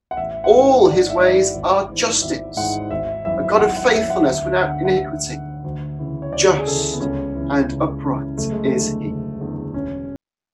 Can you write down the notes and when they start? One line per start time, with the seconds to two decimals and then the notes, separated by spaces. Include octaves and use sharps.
0.11 F#5
0.17 A1 E5
0.44 F#5
0.52 G#2 E3 E5
0.86 A1 D5
1.10 E5
1.19 G#2 E3 D5
1.55 G#1
1.88 G#2 E3
2.22 G#1 E5
2.57 G#2 E3 F#5
2.91 G#1 E5
3.25 F#2 E3 E5
3.59 G#1 F#5
3.77 F#5
3.93 F#2 E3 E5
4.10 F#5
4.27 D2 E5
4.61 D3 F#5
4.85 F#5
4.95 D2 E5
5.30 D3
5.64 D2
5.99 C#3 E3
6.22 C#5
6.32 D2 D5
6.58 G#4
6.66 C#3 E3 A4
6.94 B3
7.00 C#2 C#4
7.35 C#3 E3
7.69 C#2
8.03 C#3 E3
8.38 F#1 A3
8.52 G#3
8.66 A3
8.72 E2 D3
9.06 F#1
9.41 E2 D3
9.73 E1 C#4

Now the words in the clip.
All his ways are justice, a God of faithfulness without iniquity. Just and upright is he.